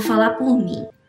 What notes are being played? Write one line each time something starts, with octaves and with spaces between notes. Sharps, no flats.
E4
E5
A4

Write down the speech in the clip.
falar por mim.